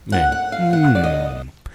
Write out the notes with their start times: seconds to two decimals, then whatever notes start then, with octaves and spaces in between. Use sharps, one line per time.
0.12 F#5
0.32 F#5
0.52 F5
0.73 F#5
0.95 D5
1.03 D#5